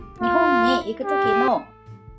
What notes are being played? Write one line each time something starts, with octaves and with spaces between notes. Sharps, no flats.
F4
G4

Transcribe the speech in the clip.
日本に行く時の